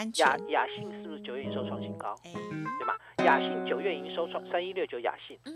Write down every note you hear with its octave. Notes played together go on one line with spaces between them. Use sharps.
G#4 A#4
G#3
G#2 E3 G3 G#3
G#3
D#3
C5
A4
F#3 C4 D#5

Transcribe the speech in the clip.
雅雅信是不是九月营收创新高？哎，对吗？雅信九月营收创三一六九，雅信